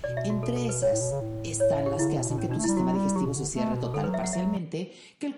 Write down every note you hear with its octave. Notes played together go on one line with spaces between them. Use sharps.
B2 D5
E5
F#4
A4
A4
B4
C#5
A2
B2
C#3
A2
C#5
E5
G4
C#3 E4
D3
B2
B2
A2 C#4
B2 D4
A3
G3 E4
F#3 F#4
G3
F#3 G4
B2
D3
A3
B2
D3 A4
B4
F#3
E5
F#3 F#5
F#3 E5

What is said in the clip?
Entre esas están las que hacen que tu sistema digestivo se cierre total o parcialmente, que el